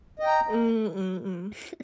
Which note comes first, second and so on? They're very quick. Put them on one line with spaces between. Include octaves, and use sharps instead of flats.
D#5 G5 A#5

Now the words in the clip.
嗯嗯嗯，